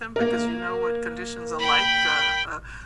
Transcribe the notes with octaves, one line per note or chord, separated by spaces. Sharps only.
A#3 A#4
G5 B5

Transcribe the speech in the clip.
him because you know what conditions are like uh, uh,